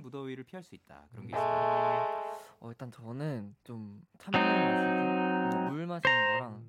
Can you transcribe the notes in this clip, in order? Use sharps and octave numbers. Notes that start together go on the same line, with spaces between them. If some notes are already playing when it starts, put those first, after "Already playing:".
G#3 A3
F#3 C4 D#4
C5 A#5